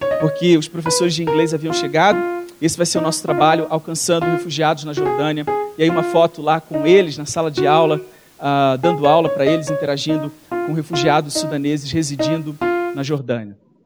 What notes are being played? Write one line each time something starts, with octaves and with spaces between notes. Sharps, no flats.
C#5
D#5
C#5
B4
A#4
F4
F4
D#4
F4
D#4
F4
F#4
G#4
G#4
F4
D#4
F#4
G#4
C#5
C#5
D#5
C#5
D#4
F4
F4
D#4
D#4
F4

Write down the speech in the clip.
porque os professores de inglês haviam chegado. Esse vai ser o nosso trabalho, alcançando refugiados na Jordânia. E aí, uma foto lá com eles, na sala de aula, uh, dando aula para eles, interagindo com refugiados sudaneses residindo na Jordânia.